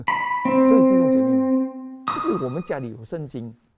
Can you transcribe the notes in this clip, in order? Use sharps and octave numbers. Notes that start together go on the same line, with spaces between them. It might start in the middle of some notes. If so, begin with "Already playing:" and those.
B5
C4
D#6